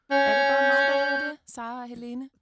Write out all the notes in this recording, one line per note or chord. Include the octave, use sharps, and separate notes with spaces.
C#4 G6